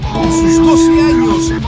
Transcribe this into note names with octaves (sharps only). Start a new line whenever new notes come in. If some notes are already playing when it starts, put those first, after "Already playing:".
E4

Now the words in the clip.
en sus 12 años